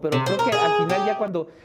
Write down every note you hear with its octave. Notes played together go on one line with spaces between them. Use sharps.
C3
C5
A#4
G#4
G4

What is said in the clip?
Pero creo que al final ya cuando